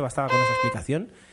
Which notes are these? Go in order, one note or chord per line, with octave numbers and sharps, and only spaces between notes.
C5